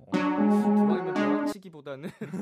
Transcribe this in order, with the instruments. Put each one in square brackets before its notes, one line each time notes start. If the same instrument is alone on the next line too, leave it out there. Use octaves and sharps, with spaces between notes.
[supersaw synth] F#3 [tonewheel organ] D4
[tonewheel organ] G#3
G#3
F#4
[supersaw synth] G#3 [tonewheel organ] D4